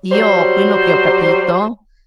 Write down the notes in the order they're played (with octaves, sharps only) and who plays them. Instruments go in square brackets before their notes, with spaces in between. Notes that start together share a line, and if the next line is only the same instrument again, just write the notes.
[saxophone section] F#3 G3 C5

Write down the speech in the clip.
Io quello che ho capito